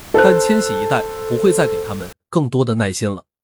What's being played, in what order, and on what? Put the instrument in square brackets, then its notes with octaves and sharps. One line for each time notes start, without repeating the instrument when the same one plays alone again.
[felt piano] A4 C5 F#6